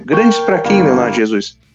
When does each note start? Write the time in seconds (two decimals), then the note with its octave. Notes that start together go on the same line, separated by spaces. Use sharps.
0.13 A#4 G5 C#6 G6
0.64 G1 G3 A#3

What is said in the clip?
Grandes para quem, Leonardo Jesus?